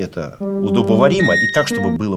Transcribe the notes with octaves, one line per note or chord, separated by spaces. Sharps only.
G3
A#6
A#3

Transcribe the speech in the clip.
это удобоваримо и так, чтобы было